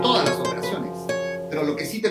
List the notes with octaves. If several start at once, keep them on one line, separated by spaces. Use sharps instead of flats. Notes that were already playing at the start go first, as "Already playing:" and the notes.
Already playing: F#2 C#3 F3
C#5
C5
B4
C#5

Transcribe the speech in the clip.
todas las operaciones, pero lo que sí te